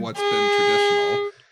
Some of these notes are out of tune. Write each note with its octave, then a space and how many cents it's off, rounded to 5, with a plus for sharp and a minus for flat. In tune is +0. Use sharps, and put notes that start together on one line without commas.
G#4 -30